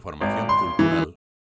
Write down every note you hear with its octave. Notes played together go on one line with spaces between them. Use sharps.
G#1
C6
E3